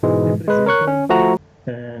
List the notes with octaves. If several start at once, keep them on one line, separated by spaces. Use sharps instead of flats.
G#2 B2 E3 G#3
G#3 B4
A#4 C#5 C#6 F#6
C#4
F3 A3 F#4 A#5